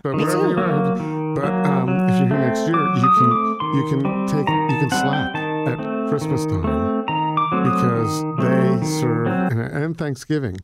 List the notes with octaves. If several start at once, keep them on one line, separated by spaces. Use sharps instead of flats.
D#3
F#3 A#3
D#3
F#3 A#3
F#3
A3 C4
F#3 D6
D#6
A3 C4
D6
D#3 C6
G3 C4
D#3 A#5
A5
G3 C4 F#5
G5
D#3 A5
A3 C4
D#3
A3 C4
D#3 A#5
D6
F#3 A3 C4
D#6
D#3
F#3 A3 C4
D#3
F#3 C4